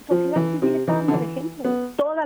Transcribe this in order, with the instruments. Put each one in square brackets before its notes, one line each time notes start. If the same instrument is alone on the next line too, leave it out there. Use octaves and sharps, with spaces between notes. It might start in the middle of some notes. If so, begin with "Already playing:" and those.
[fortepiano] F3
E3
C3
E3
D3
E3
B3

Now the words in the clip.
sociedad civil está dando el ejemplo. Toda